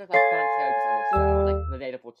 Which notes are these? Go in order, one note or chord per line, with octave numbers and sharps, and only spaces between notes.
A4 C#5 F5 G#5 C6 A6 C7
D#2 G3 E6